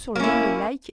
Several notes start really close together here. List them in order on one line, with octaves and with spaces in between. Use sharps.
A#3 C#4 E4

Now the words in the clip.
sur le nombre de likes